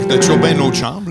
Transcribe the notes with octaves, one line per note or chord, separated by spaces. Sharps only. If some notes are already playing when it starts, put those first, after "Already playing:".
Already playing: F3 G3
F#3
F3
A#2 F#3